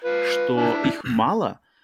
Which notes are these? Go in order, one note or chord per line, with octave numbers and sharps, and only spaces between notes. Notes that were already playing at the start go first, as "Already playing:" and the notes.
F4 B4
D4 E4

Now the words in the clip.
что их мало,